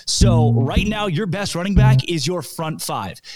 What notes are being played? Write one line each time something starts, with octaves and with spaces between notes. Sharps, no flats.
A#2
D3
C3